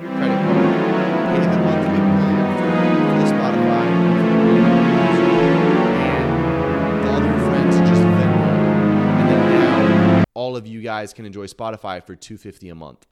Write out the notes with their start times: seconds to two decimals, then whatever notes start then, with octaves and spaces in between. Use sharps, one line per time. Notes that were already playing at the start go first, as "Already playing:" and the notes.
Already playing: E3 G3 C4
0.28 D#3 F#3 A3 C#4 F4
0.65 F#3 B3 E4
1.01 F2 C3 F3 G#3
1.38 F#2 D#3 G3 C4 D#4
1.74 G2 E3 G3
2.11 F#3 B3 D#4
2.47 F3 A#3 D#4 G#4 B4
2.83 D#3 G#3 C#4
3.20 A#2 F3 A#3
3.56 F3 A3 C#4
3.92 C3 E3 A3
4.29 C#3 F3 A#3 C#4 F4
4.65 F#3 A3 C#4 E4
5.02 E3 A3 C#4 F4 A4
5.38 F#3 A#3 D4 G4
5.75 D#2 C#3 E3
6.11 F2 C#3 E3
6.48 C#3 E3 G#3
6.84 E2 C#3 F#3 A3 D4
7.20 F#2 D3 F3 G#3 C#4
7.57 G#2 F3 A3 C#4
7.93 G#2 D#3 F#3
8.30 G#2 F3 G#3
8.66 D#3 G3 B3
9.03 G#2 F3 G#3 C4 E4
9.39 D3 F3 G#3 C#4 E4
9.76 G#2 F3 A3 C4